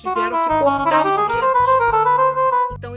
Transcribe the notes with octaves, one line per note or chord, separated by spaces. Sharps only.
F#4
F4
E4
D#4
C#4
C#4
E4
D#4
G4
G#4
A#4
C5
B4
C5
A#4
A4
B4
C5
C5
B4